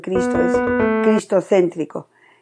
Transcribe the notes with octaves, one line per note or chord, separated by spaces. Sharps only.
B3
B3
B3
B3
A3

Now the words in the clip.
Cristo, es cristocéntrico.